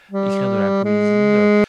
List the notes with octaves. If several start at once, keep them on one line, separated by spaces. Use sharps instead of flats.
G3
G#3